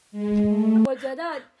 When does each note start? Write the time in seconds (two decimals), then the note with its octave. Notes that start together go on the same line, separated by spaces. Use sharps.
0.12 G#3
0.48 A3